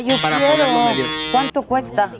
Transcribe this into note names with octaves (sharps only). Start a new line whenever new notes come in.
D#3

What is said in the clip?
yo para quiero. poderlo medir. ¿Cuánto cuesta?